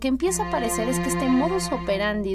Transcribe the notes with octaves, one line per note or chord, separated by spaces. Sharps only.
F3 F4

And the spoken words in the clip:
que empieza a aparecer es que este modus operandi